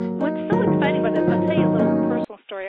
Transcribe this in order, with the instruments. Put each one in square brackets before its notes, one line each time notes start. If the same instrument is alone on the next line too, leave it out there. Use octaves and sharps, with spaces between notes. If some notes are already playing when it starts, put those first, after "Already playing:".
Already playing: [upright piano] F#3 A#3
[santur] D#4
[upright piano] F#3 [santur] A#4
[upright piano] G#3
D#3 F#3
[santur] D#4
[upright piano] F3 [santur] D#4
[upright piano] F#3
F3
[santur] D#4
[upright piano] D#3 F#3
[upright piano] A#3 C#4 [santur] D#4